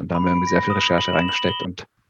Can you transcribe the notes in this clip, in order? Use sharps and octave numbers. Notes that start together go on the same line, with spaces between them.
B5
D7
A#6
D#6
F#7
E7
F#7
G7